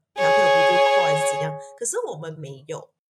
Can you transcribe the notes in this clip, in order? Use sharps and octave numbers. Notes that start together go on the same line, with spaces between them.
G#4 C#5